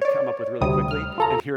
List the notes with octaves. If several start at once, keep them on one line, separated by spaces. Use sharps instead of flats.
C#5 D5
D2 C3 G3 D#6
F6
F4 A4 A#5